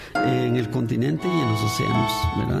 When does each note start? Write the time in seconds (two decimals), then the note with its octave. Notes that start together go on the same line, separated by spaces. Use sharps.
0.15 D#3 F#3 G#3 F5
1.21 E3 F#5 C#6
1.91 G#2 E4 A4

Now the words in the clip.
eh, en el continente y en los océanos, ¿verdad?